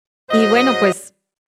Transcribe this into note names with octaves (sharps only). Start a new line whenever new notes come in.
G#2 F#3 C5 D#5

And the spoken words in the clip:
y bueno, pues